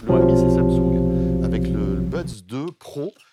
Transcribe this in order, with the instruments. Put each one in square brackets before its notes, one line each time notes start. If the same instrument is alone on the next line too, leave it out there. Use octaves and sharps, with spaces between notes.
[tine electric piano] B1 C3 F3 F#3